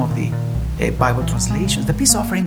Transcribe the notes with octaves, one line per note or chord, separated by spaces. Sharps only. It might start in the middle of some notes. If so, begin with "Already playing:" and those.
Already playing: D#3
A#2
A#2
B1
B1
A#2
B1 E3
F#3
A#2
G#3
C#3
G#1
G#1 A#3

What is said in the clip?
of the uh, Bible translations. The peace offering